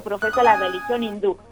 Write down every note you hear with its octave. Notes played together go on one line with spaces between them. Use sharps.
F#6
D#6
G#5